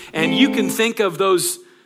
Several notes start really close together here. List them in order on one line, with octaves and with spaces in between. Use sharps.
G#3 C4 A4